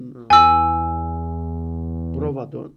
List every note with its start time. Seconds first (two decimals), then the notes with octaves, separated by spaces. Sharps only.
0.30 E2 G#5 E6